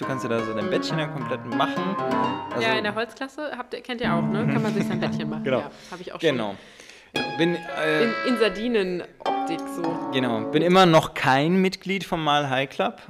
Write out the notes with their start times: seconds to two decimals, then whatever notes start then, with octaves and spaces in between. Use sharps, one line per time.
0.02 G#2
0.39 C#5
0.61 F#3
0.73 C#4
0.90 D#3
1.21 A#2
1.52 C#4
1.76 F3
1.99 C3
2.11 G2
2.24 A#5
2.51 G#2
4.03 D3 D#3 A3
7.16 G#5
7.69 E4 C#5
9.26 C#4 G4
9.84 D3 E4 G#5